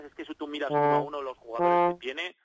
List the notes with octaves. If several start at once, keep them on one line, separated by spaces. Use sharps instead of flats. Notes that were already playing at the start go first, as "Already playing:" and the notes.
D3
F3